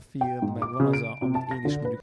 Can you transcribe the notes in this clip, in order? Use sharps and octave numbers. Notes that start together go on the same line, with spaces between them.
G5
G#2
D6
C#3
D7
C3
A5
A#6
D3
B4